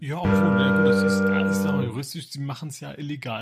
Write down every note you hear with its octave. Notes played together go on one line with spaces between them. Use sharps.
G2 A#4